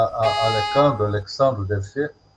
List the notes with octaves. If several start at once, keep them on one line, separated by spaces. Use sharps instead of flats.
G#4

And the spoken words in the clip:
Alexandro, Alexandro, deve ser,